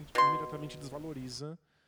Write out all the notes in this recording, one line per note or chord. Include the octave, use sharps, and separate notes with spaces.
B2 C6